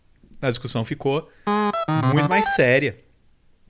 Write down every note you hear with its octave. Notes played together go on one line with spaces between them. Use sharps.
G#3
E5
D#3
C3
D3
A4
G5